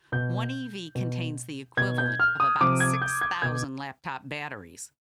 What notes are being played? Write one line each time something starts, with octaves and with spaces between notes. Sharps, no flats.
B2 G6
B2
B2 G#6
G6
F6
D#6
C3 F3 D6
G#6
G6
G#6
B2 G#6